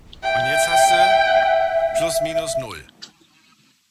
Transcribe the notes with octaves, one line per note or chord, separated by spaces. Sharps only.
E5 G5